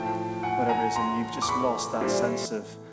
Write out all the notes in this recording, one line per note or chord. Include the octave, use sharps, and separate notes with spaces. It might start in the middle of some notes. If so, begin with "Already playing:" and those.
Already playing: A2 F3 A3 G5 A5
F#5 G#5
G#5 A#5
A#5 C6
D6
B5 C#6
A#2 G3 C4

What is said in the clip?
Whatever it is, and you've just lost that sense of